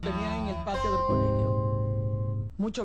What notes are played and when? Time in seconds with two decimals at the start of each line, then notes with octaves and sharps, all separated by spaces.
0.03 D#2 A2 F3
0.73 F#1 C4 C5
1.09 D1 G#2 C3
1.41 C#2 A#2